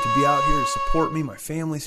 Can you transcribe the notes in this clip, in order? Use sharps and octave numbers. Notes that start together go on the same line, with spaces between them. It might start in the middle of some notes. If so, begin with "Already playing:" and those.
Already playing: C#5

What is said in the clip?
to be out here to support me. My family's